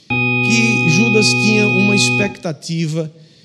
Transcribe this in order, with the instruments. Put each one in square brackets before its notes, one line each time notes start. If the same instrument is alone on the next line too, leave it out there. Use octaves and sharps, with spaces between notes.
[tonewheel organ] B2 G#5 D#6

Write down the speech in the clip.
que Judas tinha uma expectativa